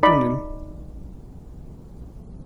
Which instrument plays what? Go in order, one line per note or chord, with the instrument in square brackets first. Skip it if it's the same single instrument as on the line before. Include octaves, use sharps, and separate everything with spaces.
[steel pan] D#4 D5 B5